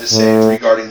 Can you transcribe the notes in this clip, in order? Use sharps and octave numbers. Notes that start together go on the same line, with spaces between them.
A2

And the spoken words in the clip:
to say regarding